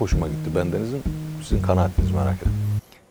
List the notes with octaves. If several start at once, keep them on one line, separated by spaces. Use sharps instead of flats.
D#3
D#3
F#2
F#2
G#2